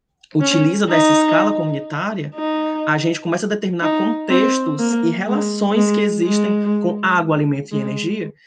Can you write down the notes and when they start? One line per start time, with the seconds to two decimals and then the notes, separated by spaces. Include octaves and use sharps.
0.41 C#4
0.89 D#4
2.35 D#4
3.82 D#4
4.30 C4
4.79 A#3
5.28 G#3
5.76 G#3
6.25 G#3
7.72 G#3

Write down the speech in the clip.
utiliza dessa escala comunitária, a gente começa a determinar contextos e relações que existem com água, alimento e energia